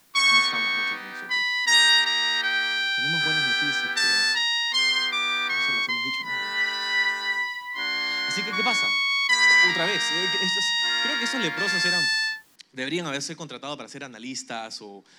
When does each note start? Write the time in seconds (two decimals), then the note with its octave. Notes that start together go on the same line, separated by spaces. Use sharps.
0.15 B3 D#4 G4 C#6
0.53 C#6
1.28 B5
1.67 A#3 D#4 G4 A#5
2.05 A#5
2.43 G5
3.19 B3 E4 G4
3.96 A5
4.34 A#5
4.72 B3 D#4 G4 C6
5.10 D6
5.48 C#6
5.86 C6
6.24 A3 D4 G4 B5
7.76 A#3 D4 F#4 C6
8.53 C#6
9.28 A#3 D#4 G4 B5
9.67 A#5
10.81 A#3 C#4 F4
11.57 A5